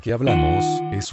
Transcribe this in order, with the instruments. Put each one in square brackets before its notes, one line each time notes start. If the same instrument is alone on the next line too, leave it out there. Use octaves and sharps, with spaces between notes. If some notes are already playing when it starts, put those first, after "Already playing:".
[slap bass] D#3 [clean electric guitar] F4 F#5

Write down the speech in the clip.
que hablamos, es